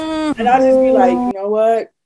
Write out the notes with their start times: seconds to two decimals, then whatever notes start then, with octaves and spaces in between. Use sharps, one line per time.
0.54 C4
0.96 B3